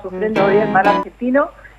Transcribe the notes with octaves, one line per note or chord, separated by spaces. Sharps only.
F#3
C3 D#3 E3 G#3 C4 A#4
F#3 D4 E4 F#4 B4 B5